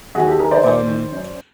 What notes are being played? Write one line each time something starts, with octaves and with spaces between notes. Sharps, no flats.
D#2 F#4 G#4
G4 A4
D#3 G#4 A#4
C5 D5
D#2 C5 D5
D#3
F#2